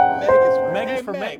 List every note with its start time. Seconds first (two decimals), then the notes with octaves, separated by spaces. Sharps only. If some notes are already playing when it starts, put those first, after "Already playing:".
Already playing: F#5 G5
0.28 C5